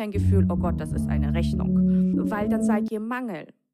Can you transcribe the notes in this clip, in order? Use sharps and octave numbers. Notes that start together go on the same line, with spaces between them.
F#2
D#2
D2
F#3
C#4
A3